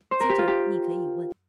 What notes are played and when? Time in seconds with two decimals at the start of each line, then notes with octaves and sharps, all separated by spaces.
0.11 C5
0.20 A#4
0.29 G4
0.39 F4
0.48 G4